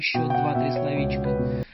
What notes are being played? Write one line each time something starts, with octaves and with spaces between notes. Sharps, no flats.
B2 G5
G5
F#5
B2 E5
C#5
C#2 C#5
B4
B2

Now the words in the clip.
счет два-три словечка,